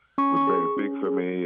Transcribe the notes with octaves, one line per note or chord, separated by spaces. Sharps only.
C#4 C#6
C#6
G#4
C#4
G#4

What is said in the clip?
was very big for me.